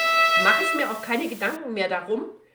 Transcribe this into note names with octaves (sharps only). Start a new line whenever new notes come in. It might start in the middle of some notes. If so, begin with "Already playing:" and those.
Already playing: E5